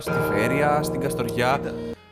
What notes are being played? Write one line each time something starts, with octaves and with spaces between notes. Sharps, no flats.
A#1 D#2 D#3 G4 G#4 F6